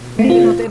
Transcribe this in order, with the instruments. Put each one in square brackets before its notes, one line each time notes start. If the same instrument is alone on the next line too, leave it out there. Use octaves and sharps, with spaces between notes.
[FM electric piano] A3
C4
F4